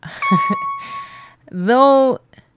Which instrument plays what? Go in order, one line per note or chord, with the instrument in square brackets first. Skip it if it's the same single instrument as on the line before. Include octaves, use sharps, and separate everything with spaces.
[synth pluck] C#6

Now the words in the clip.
though